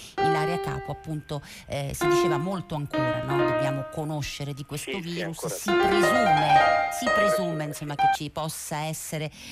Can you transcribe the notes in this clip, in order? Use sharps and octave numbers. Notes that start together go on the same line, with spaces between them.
G4
F4
D#4
F4
D#4
F4
G4
F4
D#5
F5
G5
G#5
G5
D#5
F5
D#5
G5